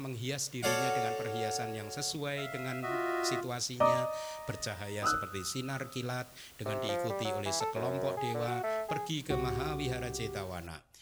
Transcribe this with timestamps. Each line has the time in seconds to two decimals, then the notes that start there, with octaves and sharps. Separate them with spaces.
0.63 F#4 A4 C#5 D5 F5 F#5
2.37 E5 F5
2.82 F4 F#4 D#5 E5
3.80 D5 D#5 A#5 D6 D#6
5.02 D#6 E6 F#6
6.65 C3
6.88 F3
7.09 G3
7.25 F#3
7.45 E3
7.60 A4
7.76 F#2
8.17 G#4
8.34 D3
8.48 F#4
8.63 A3
8.89 G#4
9.30 C2 C#3 F#4 G4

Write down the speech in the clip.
menghias dirinya dengan perhiasan yang sesuai dengan situasinya, bercahaya seperti sinar kilat dengan diikuti oleh sekelompok dewa pergi ke Mahawihara Cetawana.